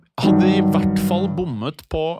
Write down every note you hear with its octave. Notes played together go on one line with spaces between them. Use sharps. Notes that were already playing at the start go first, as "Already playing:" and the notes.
G2 D#3 F#3